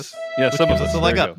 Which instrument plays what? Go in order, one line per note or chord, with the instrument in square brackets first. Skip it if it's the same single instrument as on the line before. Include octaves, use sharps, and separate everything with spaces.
[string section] E5
[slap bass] D#2 F#3 G3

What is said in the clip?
us. Yeah, which some gives of us us. a leg up.